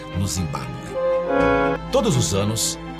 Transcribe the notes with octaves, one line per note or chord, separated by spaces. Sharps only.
C5
C#3 C#4 B4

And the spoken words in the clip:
no Zimbábue. Todos os anos,